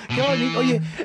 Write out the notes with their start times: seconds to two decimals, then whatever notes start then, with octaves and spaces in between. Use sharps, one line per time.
0.11 B2
0.17 D3
0.22 C#4
0.28 E3